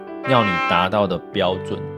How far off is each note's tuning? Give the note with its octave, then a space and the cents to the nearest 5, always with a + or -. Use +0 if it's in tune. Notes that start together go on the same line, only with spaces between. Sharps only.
C4 +20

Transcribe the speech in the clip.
要你达到的标准，